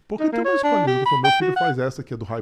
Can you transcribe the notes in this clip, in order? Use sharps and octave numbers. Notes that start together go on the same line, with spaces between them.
D#4
A#3
C#5
D4
G4
B5
G5
F#4
F#5